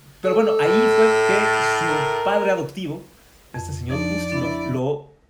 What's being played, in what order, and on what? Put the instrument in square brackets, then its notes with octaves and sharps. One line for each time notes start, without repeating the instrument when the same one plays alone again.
[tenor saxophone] A4
[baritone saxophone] A2
[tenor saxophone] A#4
[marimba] F2
[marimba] F3 D#4 [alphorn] D4 [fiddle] D5
[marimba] D4 [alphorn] E4